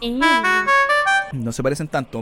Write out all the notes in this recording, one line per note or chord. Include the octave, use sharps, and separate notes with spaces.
E4
F#4
C#5
D5
G5